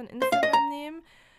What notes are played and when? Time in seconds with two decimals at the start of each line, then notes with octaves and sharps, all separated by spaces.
0.22 C5
0.32 F5
0.43 D#5
0.53 A#5